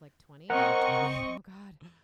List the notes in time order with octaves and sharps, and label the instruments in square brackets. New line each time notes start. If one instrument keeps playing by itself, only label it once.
[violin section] C4 D#5 C#6 [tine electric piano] A#4 F#5 A#5